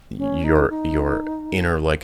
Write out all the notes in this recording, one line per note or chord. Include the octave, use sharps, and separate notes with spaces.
C#4
D#4
D#4